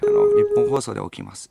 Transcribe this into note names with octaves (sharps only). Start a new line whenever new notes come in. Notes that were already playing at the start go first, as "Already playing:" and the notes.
G#4